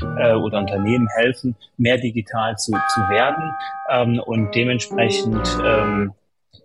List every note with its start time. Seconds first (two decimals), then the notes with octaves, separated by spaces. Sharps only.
0.01 C2 A#2 D#3 C#5 D6 F#6
0.51 G#2 C#5 D5 G5
0.76 G#5 E6
2.73 G5 C#6 D#6 G6 G#6
4.35 G#3 D#5 C#7
4.91 G3 G#3 C#4 G4
5.32 A#1 F3 F#3 B3 D4
5.64 G#4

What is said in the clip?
äh, oder Unternehmen helfen, mehr digital zu, zu werden ähm, und dementsprechend ähm,